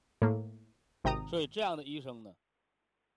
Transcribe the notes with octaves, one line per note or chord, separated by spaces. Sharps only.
A2 A#3
G#1 C3 G5 A#5 D#6